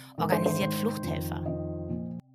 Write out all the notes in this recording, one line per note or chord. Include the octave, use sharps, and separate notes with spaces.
G#2 D#3 A#4
C5
C5
G#2 D#3
F2 D#3
F2 D#3 D#5
A#2 F3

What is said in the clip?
organisiert Fluchthelfer.